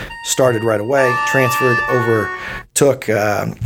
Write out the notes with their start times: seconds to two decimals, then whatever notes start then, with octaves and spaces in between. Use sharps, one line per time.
0.10 A#5
0.97 D5 A5 A#5 D6
1.88 F#4 C#6